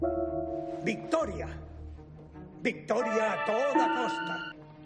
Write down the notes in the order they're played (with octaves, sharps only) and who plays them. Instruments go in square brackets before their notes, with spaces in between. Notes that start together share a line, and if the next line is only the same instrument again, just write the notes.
[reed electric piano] E4 F4 C#5 E5 F5
[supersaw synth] D5 E5 A5
[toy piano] E4 [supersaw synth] F6 F#6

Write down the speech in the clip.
Victoria. Victoria a toda costa.